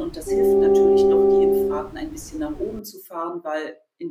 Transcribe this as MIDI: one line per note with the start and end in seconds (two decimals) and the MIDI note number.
0.28 1.87 56
0.28 1.87 61
0.28 1.87 66
0.28 1.87 67